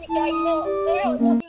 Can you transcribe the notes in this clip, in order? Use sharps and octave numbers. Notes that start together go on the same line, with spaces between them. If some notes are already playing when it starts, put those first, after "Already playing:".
E4 A5
D#6
G4 D5
B3
A#3 C#4